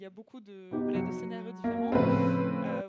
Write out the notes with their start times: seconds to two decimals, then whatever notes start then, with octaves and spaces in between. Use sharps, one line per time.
0.71 B3 D#4 G4
0.95 F#3 C#7
1.64 A#3
1.92 A2 C#3 F3 C4 B4